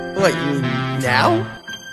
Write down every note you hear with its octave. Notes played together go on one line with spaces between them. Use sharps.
E3
C3
A2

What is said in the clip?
what, you mean now?